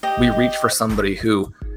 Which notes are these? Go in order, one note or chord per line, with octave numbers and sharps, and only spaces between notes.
G4 D#5
D#5